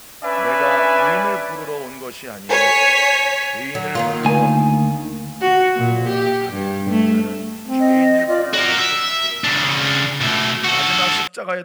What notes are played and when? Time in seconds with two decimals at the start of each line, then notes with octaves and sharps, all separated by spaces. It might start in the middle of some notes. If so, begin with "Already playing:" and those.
0.24 C#4 D4 B4 D5 E5 G#5
2.50 C#5 G#5 B6
3.75 F#3
3.95 D#3 A#3 F4
4.25 D2 G#5
5.41 F#4
5.76 A#2
6.08 G4
6.52 G2
6.89 A3
7.65 C4
7.80 D#5
8.29 F4 D5
8.54 F#4 A#4
8.79 E5
9.44 C#3 D4
10.21 B2 A3
10.64 F#4 A4